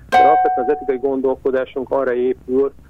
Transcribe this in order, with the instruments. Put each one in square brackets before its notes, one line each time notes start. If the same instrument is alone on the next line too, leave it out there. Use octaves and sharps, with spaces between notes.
[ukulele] C5 F#5